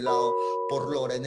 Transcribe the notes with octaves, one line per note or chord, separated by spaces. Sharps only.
F#4 A#4 C#5 B5